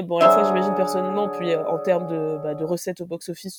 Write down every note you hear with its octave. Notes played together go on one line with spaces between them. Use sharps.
D3 F#3 G#4 C5 E5